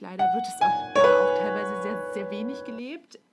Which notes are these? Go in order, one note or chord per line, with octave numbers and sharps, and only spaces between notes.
F#5
G#5
C#5
B4